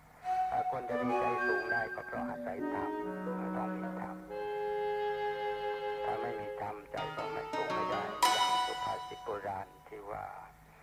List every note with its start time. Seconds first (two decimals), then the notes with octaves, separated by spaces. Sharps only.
0.23 F#5
0.89 B3 D5
1.09 F#4 G#5
1.39 G6
2.16 B3 D5
2.59 D4 D#4 F#4 G#4
3.03 F#3
3.27 D#4 B4
3.83 F5
4.30 G#4 C5
6.97 D#3
7.18 A4
7.53 D#4
7.70 F#3
7.92 G#3
8.22 F#5 B5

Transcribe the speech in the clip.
คนจะมีใจสูงได้ก็เพราะอาศัยธรรมต้องมีธรรมถ้าไม่มีธรรมใจก็ไม่สูงไม่ได้ อย่างสุภาษิตโบราณที่ว่า